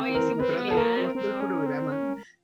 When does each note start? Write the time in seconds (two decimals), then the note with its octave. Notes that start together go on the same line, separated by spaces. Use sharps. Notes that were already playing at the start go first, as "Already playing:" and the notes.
Already playing: C4
0.15 A#4
0.40 C4 B4
0.59 B3
0.71 A4
0.77 A#3 A#4
0.97 C4
1.15 C4
1.40 C#4
1.66 C4
1.92 C#4